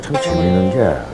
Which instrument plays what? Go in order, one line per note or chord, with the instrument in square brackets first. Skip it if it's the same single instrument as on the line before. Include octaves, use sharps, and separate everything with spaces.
[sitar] C4